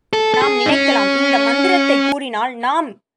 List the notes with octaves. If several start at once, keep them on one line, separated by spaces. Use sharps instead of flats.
A4
A4
G#4
D#4
C#4